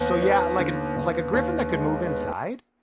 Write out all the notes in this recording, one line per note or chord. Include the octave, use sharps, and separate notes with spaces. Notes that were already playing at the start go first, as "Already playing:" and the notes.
Already playing: D#2 B3
B3
D3
D#2
D#2
G#3
B3